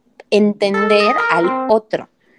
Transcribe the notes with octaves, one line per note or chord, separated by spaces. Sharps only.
A4
D#5
A#4
C4